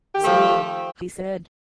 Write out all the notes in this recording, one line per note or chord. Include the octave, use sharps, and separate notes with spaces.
D#3 F3 A3 G4